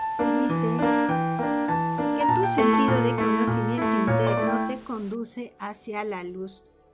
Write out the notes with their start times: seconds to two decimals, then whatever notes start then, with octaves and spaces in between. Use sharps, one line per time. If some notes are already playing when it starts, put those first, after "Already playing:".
Already playing: A5
0.19 A#3 D4
0.49 E3
0.79 A#3 D4
1.09 E3 G5
1.39 A#3 D4
1.68 E3 A5
1.98 A#3 D4
2.20 A#5
2.28 A#2 A5
2.43 G5
2.58 A3 E4 A4
2.73 A4
2.88 A#2
3.18 A3 E4
3.47 A#2
3.77 A3 E4
4.07 A#2 C#5
4.27 D5
4.37 A3 E4
4.47 G5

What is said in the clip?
te dice que tu sentido de conocimiento interno te conduce hacia la luz.